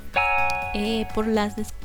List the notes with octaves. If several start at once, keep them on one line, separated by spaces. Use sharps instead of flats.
C#5 F#5 G#5 A#5 E6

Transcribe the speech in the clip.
Eh, por las